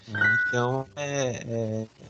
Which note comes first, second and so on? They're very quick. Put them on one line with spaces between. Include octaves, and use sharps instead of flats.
G6 A#6 F#6 B6